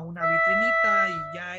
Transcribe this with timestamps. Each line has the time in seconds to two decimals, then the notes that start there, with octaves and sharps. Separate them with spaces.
0.22 E5